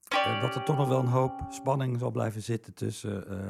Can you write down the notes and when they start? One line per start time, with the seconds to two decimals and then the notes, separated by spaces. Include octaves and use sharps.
0.11 C#4 G4 D5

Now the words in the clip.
dat er toch nog wel een hoop spanning zal blijven zitten tussen